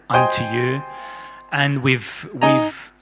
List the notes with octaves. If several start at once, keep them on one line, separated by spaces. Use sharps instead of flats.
C5 D#5 G5 G#5 C6
D#4 D#5 G#5 A#5